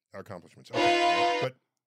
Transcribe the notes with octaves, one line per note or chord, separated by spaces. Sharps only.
D#4 F4 B4